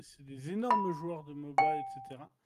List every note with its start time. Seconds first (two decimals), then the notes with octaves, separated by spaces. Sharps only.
0.71 B5
1.58 G5